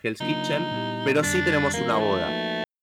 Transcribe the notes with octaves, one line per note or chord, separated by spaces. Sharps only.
C#3 F#3 A#3 D4 D#4 F4
A#2 G3 B3 E4 G4
F2 D3 G3 D4
E3 G#3 A#3 C#4 F4 A#4
A3
F3 A#3 D#4 F#4 B4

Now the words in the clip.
Hell's Kitchen, pero sí tenemos una boda.